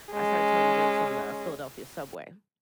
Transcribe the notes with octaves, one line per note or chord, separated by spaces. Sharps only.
G#3 C#4